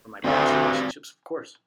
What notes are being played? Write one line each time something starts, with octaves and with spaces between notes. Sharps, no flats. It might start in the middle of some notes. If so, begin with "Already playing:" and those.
D2 G2 C4 F#4 D5